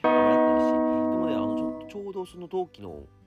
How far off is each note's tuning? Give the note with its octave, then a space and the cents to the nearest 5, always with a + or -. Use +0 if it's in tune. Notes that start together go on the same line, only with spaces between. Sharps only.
B3 +0 D#4 +25 C#6 -20